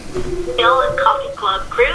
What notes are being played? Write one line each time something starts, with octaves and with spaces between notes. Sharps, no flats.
F#4
F4
B4
C5
D5
C#5
C#5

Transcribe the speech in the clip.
Bill and Coffee Club crew.